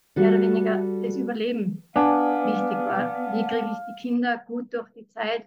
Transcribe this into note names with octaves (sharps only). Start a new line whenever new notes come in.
G3 F#4 A4
B3 D4 D5 F5 G#5